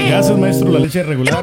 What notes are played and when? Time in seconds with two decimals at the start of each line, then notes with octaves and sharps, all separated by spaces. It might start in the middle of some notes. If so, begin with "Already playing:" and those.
Already playing: C3 D#3
0.10 D4